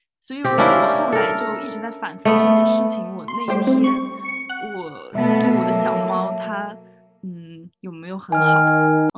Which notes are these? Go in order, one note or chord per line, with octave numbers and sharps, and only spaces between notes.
C4 G4
A#3 C#4 D4 E4
A4 A#4
A3 B3
C6
G3 A3 G4 C5
C4
C#6
C#7
F#5
B2 A3 B3 A4 E5
F#3 A#3
D#3 G#5 F6
G#5